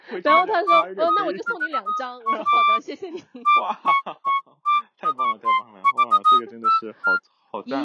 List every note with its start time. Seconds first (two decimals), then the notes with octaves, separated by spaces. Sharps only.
0.28 C#6
0.67 D6
1.08 D#6
1.47 F6
1.60 F#6
1.73 E6
1.86 D#6
2.26 C#6
2.46 D6
3.46 D6
3.86 C#6
4.25 C#6
4.66 D6
5.05 D#6
5.19 D6
5.25 C#6
5.45 C6
5.85 C#6
5.98 D6
6.11 D#6
6.25 D#6
6.65 E6
7.04 F6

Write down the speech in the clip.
然后他说，哦，那我就送你两张。我说好的，谢谢你。哇，太棒了，太棒了！哇，这个真的是好好一赞、哦。